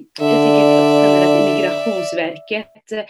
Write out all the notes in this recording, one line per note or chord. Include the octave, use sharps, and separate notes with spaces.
D3 D5 E5